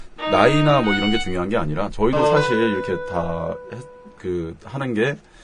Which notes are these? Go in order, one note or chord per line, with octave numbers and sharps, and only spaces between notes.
D#4
F#5
D3
B4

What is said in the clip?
나이나 뭐 이런 게 중요한 게 아니라 저희도 사실 이렇게 다 그 하는 게